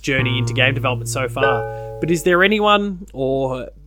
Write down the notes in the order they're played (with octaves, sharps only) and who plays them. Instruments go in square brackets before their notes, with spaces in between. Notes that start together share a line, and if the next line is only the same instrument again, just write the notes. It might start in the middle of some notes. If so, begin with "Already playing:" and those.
[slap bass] A#2
[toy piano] A4 C#5 G#5